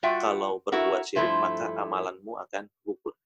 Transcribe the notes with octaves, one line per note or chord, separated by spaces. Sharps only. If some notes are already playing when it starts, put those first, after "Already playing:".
G3 F4 F#4 E5 G5
E4 F#4 A#4
G2 C3 F3 A3 E4 C5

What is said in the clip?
kalau berbuat syirik maka amalanmu akan gugur.